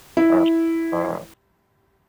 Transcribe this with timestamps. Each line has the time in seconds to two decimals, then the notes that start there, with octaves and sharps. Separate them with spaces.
0.17 E4